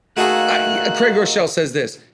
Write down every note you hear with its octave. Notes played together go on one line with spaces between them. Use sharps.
D#3 A3 A#3 F#4 G#4 F#6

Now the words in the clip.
I, Craig Groeschel says this.